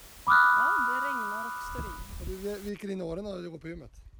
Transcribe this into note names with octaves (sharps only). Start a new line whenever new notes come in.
B5 D6 D#6 F6 F#6